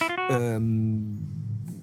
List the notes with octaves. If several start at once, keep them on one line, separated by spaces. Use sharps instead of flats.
E4
F4
F#4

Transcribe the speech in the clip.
Ähm,